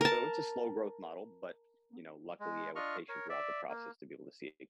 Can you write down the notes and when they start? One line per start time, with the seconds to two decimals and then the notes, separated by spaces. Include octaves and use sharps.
0.01 A#4 A5
2.40 G#3
2.76 D4 F4 D#5 C#6 F6
3.09 A#4 C#5
3.29 D5 E5
3.69 A#3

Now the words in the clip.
So it's a slow growth model, but you know, luckily I was patient throughout the process to be able to see it